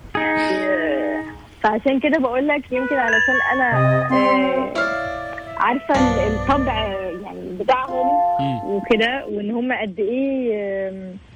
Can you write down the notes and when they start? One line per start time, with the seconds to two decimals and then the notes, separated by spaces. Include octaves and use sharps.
0.15 D#4 G#4
2.73 B4
3.08 G#6 A6
3.32 C#6
3.71 C3 D#5
4.10 C4 C6
4.40 C5
4.75 E4 C#5 D5 F5
5.45 E5
5.94 B1 G2 F3 G3 B3 D4 D5 F#5
7.88 F4 A4